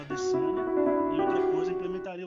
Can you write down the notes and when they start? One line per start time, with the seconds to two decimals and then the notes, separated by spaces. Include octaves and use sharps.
0.10 F#4
0.34 E4
0.57 F#4
0.67 E4
0.77 D4
0.86 E4
1.19 G4
1.27 F#4